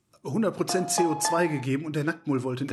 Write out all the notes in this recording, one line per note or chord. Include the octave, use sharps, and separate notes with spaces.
F4
G#5
A5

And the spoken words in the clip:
100% CO2 gegeben und der Nacktmull wollte nicht.